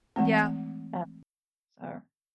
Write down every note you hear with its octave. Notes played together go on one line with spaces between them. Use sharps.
E3 G#3 A3 C4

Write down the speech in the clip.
yeah so